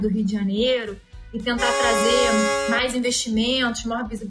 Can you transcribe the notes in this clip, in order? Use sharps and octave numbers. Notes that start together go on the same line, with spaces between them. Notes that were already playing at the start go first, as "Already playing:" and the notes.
C#4 G#4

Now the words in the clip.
do Rio de Janeiro, e tentar trazer mais investimentos, maior